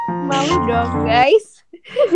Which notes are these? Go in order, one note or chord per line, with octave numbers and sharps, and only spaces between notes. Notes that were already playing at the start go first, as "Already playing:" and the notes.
Already playing: A#5
F3
D3
F2 C6
F2
D3